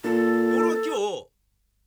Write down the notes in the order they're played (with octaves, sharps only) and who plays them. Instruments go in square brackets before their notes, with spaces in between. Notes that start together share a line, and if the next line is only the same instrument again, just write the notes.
[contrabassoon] A#2 [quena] A4